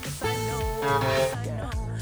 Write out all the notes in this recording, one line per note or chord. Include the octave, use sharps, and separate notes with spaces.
A4
C#3
C3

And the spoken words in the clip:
Yes, I know. Yes, I know.